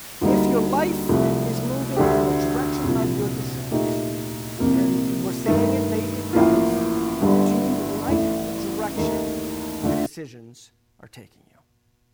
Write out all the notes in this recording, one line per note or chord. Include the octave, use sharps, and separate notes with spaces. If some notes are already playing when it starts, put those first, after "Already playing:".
D2 D3 G3 A#3 D#4
C2 C3 F3 A3
D2 D3 A3 D4 G4
C2 A#2 F3
A#2 A3 D#4 G4
C2 C3 F3 A#3 F4
G2 D#3 A3
A1 A2 F3 A#3 F4
G1 G2 D3 G3
A1 A2 A3
D#2 D#3 A3 D#4
D3 A3 D4 F4